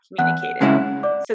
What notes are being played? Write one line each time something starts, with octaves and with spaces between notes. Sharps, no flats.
E2 F#5 F#6
C#3 G#3 C#4 E4
D5 D6